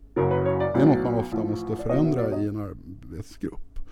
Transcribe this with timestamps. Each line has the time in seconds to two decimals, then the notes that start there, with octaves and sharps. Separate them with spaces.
0.16 F#1 F#2 C#3 F#3 A#4
0.31 B4
0.45 C#5
0.60 D5
0.74 B1 A2 F#3
1.32 A1 A2 F3
1.79 D5
1.89 E2 B2 F#3 D#5
2.04 E5
2.18 D5
2.32 D#5